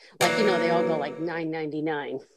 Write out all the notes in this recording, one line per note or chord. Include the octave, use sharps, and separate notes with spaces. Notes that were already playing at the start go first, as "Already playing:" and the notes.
E3 F#3 A#3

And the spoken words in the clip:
Like you know, they all go like nine ninety nine.